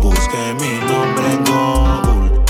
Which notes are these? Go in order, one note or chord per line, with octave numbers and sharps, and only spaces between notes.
B3
E5
G4
F#4
C#3
B4
G3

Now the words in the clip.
Busqué mi nombre en Google.